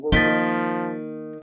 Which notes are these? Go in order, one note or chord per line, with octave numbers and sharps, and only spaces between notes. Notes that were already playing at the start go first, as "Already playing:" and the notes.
D#3 F3 A#3 A6 B6 G7